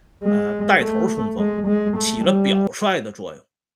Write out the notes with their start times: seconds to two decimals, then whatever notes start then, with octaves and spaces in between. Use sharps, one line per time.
0.23 G#3
0.81 A3
1.38 G#3
1.67 G#3
1.97 A3
2.25 G3